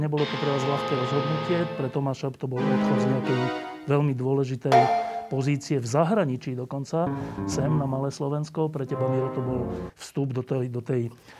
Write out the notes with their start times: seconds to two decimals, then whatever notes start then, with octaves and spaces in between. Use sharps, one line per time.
0.18 E2 A#2 A3 G#4 C5
2.56 C3 D#3 G#3 C4 G4 B4
3.23 D#4 F#4 B4 F5 F#5 A#5
4.72 A3 F5 G5
7.07 C#3
7.20 A1
7.38 G2
7.52 D#2
7.65 B2
8.90 C3 D#3 C4
9.47 B1 F#2 F3 A3